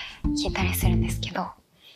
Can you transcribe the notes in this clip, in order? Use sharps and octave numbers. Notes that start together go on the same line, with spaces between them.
D4
F4
F2
A1
A1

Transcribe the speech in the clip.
聞いたりするんですけどなん